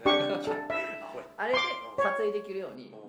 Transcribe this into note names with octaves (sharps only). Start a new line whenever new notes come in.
D4 G4 C#6
A4
E5
C6 D6
C#5